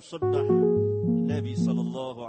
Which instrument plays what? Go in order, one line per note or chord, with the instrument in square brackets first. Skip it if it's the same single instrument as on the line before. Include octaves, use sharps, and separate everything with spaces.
[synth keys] G#2 F#4
G#4
F3 A#3 F#4
G#4
G#2
F3 A#3
G#2
F3 A#3